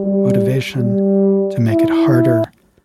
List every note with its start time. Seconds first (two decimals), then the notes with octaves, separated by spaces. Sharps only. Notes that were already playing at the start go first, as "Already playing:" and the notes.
Already playing: G3
0.76 G3
1.71 E4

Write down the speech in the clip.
motivation to make it harder